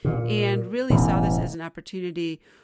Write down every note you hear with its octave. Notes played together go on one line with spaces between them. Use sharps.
A#2
E1 A1 E2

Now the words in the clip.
and really saw this as an opportunity